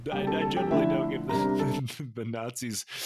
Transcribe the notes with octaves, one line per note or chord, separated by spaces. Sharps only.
C3 G3 A#3 D4 G4 G5
A4 A5
A4 A5
G4 G5
D3 F3 A3 D4 E4 E5
C3 G3 D4 A#4 A#5
A4 A5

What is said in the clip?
I, I generally don't give the, the Nazis